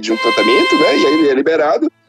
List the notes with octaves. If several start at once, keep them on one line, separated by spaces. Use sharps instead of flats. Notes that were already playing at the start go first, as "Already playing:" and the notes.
C5 C6